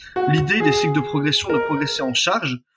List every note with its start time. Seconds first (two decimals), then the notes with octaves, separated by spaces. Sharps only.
0.16 F#4
0.60 G#4
1.49 A#4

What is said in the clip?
L'idée des cycles de progression, de progresser en charge,